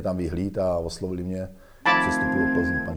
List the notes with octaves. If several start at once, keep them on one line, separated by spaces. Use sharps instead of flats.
D#3 F3 A3 C4 A5 B5 D6 G#6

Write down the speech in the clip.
tam vyhlíd a oslovili mě, přestupu do Plzně, pan